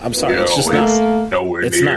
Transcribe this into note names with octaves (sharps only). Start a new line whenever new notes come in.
A#3 C4 D#4 F4 F#4 B4
A3 A#3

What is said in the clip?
I'm sorry, Yo, it's just not. it's nowhere It's near.